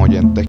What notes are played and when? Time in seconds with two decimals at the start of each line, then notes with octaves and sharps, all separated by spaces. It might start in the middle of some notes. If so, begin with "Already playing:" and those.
Already playing: E2 B2
0.08 A3
0.24 A3